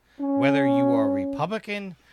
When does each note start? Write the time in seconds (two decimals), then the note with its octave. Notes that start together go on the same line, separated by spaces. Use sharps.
0.20 C#4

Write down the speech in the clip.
whether you are Republican,